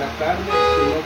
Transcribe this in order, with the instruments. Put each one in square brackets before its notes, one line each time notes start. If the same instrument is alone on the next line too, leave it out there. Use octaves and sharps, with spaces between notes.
[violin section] G#4 [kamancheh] B4 [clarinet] D#6